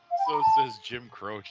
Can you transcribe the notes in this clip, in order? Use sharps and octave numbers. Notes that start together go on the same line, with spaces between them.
F5
G5
B5
A#5
A5